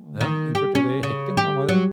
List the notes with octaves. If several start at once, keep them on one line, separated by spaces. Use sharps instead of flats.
D#3
G4
C#4
C#3
G4
F#3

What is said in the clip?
Ja. innførte jo det i Hekken da han var der.